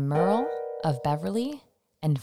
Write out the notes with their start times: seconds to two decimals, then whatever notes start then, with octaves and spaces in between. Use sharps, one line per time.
0.15 A#4 B4 D5 D#5 F#5 G5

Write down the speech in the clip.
Merle of Beverly, and